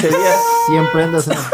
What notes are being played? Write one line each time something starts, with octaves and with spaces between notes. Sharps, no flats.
A#4
A#4
B4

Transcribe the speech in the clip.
15 días. Siempre andas en,